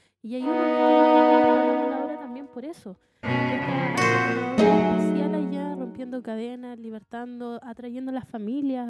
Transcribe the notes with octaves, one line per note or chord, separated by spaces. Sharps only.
B3 D#4
B2 C#4
C#3 F3
A#2 F#4 C5
F#3 A3 D#4 G#4